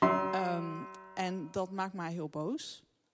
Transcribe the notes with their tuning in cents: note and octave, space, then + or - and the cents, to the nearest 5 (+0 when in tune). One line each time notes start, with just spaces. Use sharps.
F#3 +45 E5 -20 C6 +0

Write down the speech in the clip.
Um, en dat maakt mij heel boos.